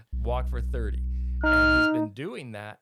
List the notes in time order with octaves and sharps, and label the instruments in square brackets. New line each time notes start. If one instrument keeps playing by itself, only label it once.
[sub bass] B1
[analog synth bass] D#4 [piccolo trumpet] F6